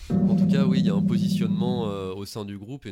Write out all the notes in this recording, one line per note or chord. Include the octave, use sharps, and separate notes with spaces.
D2 G#2 E3 F#3 G3 A#3